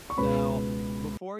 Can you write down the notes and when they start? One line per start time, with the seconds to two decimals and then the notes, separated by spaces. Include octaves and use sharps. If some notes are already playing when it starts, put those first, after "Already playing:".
0.10 C#6
0.18 C#2 B2 G#3 B4 B5